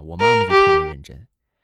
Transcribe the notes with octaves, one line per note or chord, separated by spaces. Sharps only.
A#4
G4